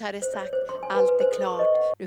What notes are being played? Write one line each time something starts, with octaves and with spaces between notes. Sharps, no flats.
C5
C#5
C5
C6
G#5
B4
B4
C5
A4
C#6
D#5
F#5